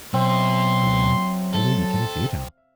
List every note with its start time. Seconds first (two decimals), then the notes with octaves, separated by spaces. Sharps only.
0.14 B2 F#3 C4 E5 C6
1.53 A4 A5